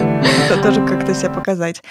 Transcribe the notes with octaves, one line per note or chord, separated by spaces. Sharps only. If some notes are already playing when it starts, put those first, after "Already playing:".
Already playing: D3 E3 G3 A3
C3
D3
G3
C4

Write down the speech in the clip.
Тоже как-то себя показать.